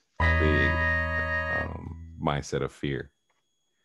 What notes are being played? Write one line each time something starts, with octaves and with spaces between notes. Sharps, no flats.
E2 C#5 D#5 A#5 B5 A#6 B6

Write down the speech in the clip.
the um, mindset of fear?